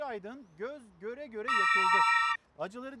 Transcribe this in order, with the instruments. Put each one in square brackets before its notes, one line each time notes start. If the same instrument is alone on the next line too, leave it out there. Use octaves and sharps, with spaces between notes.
[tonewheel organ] A#5 D6 [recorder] E6